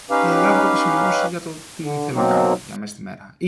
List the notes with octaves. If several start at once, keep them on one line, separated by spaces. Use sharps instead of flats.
C#4 D#4 G4 B4 F5
D3
B2 F#3 A#3 C4 D#4